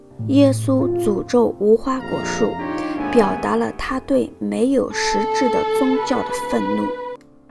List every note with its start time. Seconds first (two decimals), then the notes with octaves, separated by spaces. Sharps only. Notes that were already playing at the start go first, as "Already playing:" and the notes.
0.19 A2
0.81 F4
1.98 A#1 F2 C3 F5 A#5
2.58 D4 D#4 F4 G4 C#5
2.96 G#1 D#2 G#2 A3 B3 G#5
4.92 A4
5.98 B4